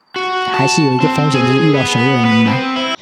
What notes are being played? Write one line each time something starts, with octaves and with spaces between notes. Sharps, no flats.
F#4
A5
C4
G#4
B3
B4
C4
E4